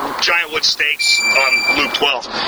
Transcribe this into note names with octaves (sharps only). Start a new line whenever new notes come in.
D7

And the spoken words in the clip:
giant wood stakes on Loop 12.